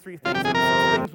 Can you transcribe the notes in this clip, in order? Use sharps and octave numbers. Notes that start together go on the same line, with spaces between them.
G1 F2 C3 F4
G4
G#4
A#4